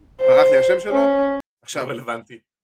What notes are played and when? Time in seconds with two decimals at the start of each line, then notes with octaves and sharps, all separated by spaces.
0.21 C5
0.91 C#4